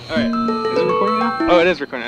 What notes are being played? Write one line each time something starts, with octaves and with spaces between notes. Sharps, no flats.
A#3
E6
A4
A4
B4
C#6
E6
G5
E4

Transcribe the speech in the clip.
All right. Is it recording now? Oh, it is recording.